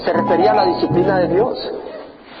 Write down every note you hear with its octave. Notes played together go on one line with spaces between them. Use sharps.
B2 G#3 C#4 B5
G#5
F#5
G#5
D#2 C#3 F#3 D#4